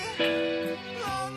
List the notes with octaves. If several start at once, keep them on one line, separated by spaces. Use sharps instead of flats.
E4 B4 D5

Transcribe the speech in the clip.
同